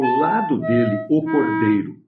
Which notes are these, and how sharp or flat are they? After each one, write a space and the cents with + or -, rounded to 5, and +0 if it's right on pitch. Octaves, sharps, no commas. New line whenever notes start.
A5 +0
E5 -45
E4 -45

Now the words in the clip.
lado dele o Cordeiro,